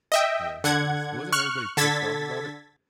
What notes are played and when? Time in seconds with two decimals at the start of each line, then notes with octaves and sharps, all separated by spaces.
0.12 D#5 E5 G5
0.64 D3 F#5 G#6
1.32 C#6 F6 F#6
1.77 D3 A4 G#6 A6 B6